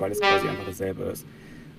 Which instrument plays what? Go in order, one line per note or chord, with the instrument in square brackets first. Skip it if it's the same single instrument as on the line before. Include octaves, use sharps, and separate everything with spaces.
[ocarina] G#4
[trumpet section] G3 [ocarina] G4
[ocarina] F4
F#4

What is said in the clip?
weil es quasi einfach dasselbe ist.